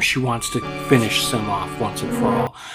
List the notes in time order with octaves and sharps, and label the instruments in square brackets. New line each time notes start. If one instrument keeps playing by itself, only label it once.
[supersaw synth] D6
[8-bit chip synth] D3 F#3 C#4
[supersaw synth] C3 A#3 B3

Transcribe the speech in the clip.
She wants to finish S'ym off once and for all.